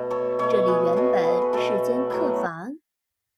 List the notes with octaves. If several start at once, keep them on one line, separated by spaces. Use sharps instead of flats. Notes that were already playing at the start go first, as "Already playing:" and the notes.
Already playing: B2 A3
A4 C#5
B2 A3 A4 C#5
G#4 B4
B2 A3 F#4 G#4 A4
G#4 B4
B4
B2 A3 F#4 A4
A2 F#3 B3